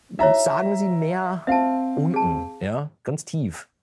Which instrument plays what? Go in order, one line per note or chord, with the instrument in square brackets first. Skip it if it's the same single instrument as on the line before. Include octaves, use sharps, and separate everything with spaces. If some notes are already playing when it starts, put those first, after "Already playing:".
[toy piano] D#4 E4 C#5 [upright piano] E5 A#5
[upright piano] C4 F5 [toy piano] E5 A5
[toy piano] G#4 A5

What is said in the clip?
sagen sie mehr unten, ja, ganz tief.